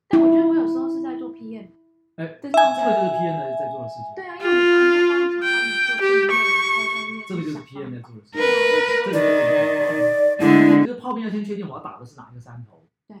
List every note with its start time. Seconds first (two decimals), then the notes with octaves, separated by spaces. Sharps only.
0.13 E4
2.54 E5 G#5
4.42 F4
5.43 G5
6.01 G4
6.31 C#6
8.35 A#4 B4
9.13 D#3 D5
10.40 D3 G#3 E4